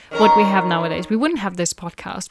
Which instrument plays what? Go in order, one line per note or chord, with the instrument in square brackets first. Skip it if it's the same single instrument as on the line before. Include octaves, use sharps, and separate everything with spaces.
[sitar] D#3 C#4 A#4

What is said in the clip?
what we have nowadays. We wouldn't have this podcast.